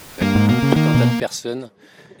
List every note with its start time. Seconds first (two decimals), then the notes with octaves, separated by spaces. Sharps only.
0.22 G2 A#3
0.35 G#2
0.49 B2 A#3
0.62 C#3
0.76 D#3 A#3
0.94 B2